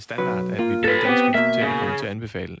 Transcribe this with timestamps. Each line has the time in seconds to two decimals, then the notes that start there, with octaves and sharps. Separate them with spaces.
0.18 B1 F#3 B4
0.59 A#3 F4
0.84 A4 B4
1.05 B3 C4 G4
1.34 B2 A#3 E5
1.61 C#3